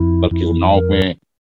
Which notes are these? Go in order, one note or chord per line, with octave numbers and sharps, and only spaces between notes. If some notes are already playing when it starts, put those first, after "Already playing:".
Already playing: F2 E4
F2 E4
C5
A#4